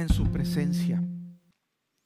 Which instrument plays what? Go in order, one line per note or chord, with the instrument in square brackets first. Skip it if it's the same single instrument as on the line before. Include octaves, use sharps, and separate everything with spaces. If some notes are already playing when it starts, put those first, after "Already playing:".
[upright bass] G2
F3